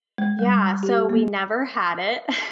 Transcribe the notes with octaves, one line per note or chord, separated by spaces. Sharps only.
G#3
G3
G4
A#3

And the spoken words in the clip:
Yeah, so we never had it.